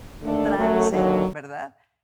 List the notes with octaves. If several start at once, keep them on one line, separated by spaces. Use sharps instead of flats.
D#2 D3 A3 D4 A4
F#2 F#3 A3
D#2 D3 F#3